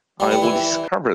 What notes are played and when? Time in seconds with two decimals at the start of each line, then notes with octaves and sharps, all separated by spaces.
0.20 G3
0.31 B3
0.42 E3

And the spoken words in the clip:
I will discover